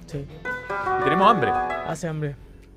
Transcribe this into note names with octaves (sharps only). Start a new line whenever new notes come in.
B4
G3
F#4
D5
G#4
B3
G#5
E5